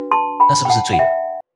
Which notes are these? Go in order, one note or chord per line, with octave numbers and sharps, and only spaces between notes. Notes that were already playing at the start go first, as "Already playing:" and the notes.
Already playing: D4 F#4 B4
A5 C6
G5 B5
G5
F#5 A5
F#5
E5 G5